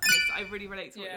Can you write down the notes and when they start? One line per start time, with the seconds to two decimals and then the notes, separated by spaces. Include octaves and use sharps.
0.02 A6
0.06 D#7
0.09 F#6
0.12 D7